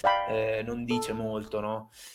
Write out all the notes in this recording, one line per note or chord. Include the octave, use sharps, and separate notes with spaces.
D5 F5 G5 B5
A4